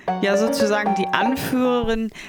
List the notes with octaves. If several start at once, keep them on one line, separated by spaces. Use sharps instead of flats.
F#3 F#5
D5
A#3 C#4
C#5
F#3 G5
G5
A#3 C#4 A#5
E3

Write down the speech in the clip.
ja sozusagen die Anführerin